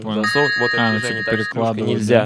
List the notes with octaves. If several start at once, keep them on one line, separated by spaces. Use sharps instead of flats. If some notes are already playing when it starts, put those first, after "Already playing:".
D#6 G#6 A#6